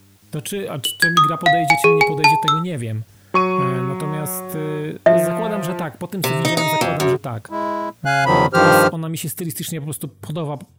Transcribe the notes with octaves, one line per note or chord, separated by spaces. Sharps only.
F#7
G#6
D#6
F5
G#5
G#4
G#5
A5
E6
F#3 C#6 D#7
F3 E5
C3
D#4
D#4
F2
F#2
G#3 E4
F5 G#5 F#6
E2 D#3 F3 F#3 B5
G2 D#3 F3 G4 C5 F6